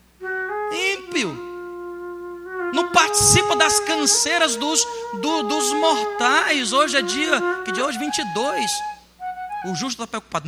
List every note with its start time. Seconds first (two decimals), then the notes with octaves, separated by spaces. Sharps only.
0.21 F#4
0.49 G#4
0.77 A#4
0.91 F#4
1.06 F4
1.20 D#4
1.34 F4
2.46 F#4
2.60 F4
2.74 F4
2.89 F4
3.02 G#4
4.14 A#4
5.27 G#4
6.40 F#4
6.68 F4
6.95 F4
7.09 F#4
7.23 F4
7.37 F4
7.51 F#4
7.66 F#4
7.80 F5
7.93 F#5
8.08 G#5
9.20 F#5
9.34 F#5
9.48 G#5
9.62 F#5